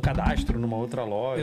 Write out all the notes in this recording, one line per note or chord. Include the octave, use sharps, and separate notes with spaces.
C#3
F3
A#3
C#4
A#3